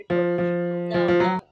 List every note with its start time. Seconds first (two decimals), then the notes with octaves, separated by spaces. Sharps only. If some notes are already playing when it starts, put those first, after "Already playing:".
0.10 F3
0.38 F3
0.94 F3
1.08 F3
1.20 F#3